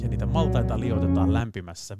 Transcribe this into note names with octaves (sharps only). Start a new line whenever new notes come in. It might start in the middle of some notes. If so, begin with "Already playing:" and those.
Already playing: C2 A#2
F#3
F2 C#3 C#4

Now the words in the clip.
Ja niitä maltaita liotetaan lämpimässä